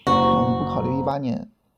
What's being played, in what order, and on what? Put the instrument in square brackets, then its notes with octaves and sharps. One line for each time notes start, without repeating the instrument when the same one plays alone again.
[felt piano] F#1 [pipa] F#4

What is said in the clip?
那我们不考虑一八年